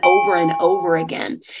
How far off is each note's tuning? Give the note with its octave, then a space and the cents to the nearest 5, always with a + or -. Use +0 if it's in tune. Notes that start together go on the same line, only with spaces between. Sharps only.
G#5 -40 C#6 -30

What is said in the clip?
over and over again.